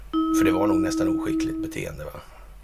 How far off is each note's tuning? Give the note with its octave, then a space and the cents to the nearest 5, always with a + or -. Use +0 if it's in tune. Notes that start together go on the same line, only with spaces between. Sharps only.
E4 -45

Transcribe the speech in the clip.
För det var nog nästan oskickligt beteende va?